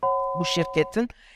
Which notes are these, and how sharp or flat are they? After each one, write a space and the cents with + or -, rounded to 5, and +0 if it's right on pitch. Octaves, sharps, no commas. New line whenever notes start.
C#5 -35 F#5 +20 B5 +45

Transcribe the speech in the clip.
bu şirketin